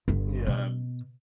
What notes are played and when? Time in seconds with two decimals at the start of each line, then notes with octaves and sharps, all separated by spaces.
0.08 G1
0.47 B2